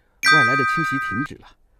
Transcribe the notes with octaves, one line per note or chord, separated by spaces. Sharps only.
D#6 G6 B6 D7